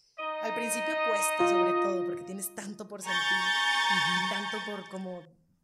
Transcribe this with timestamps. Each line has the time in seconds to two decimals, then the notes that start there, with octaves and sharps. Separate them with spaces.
0.19 D#4 D#5
1.40 F4
3.06 G#5 A#5 C#6 G6 A6